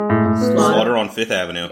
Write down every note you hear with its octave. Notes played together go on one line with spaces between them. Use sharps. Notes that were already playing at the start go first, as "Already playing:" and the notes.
Already playing: G#3
A2
A2
B3
G#3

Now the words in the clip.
Slaughter. Slaughter on Fifth Avenue.